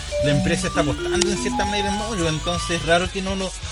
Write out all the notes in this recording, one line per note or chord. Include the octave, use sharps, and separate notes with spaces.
D5
F#3
D6
D4
F4
B3
G#5
C#6
D6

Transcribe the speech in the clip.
la empresa está apostando en cierta manera en Moyo, entonces es raro que no lo...